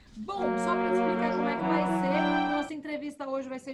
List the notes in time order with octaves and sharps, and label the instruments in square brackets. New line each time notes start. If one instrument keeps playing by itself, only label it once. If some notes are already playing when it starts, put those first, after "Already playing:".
[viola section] F#3 [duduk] A#3
[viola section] E3 [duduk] F#3
[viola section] D4 E4 G5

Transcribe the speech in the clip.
Bom, só para te explicar como é que vai ser, nossa entrevista hoje vai ser